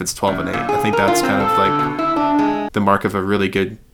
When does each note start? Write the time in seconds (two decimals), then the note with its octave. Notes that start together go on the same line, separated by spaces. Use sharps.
0.27 F#2
0.53 A#2
0.69 G#4
0.93 A#4
1.08 F4
1.23 C4
1.40 A4
1.65 D3
1.79 B2
1.99 E4
2.16 D4
2.39 G#3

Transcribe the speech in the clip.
it's twelve and eight. I think that's kind of like the mark of a really good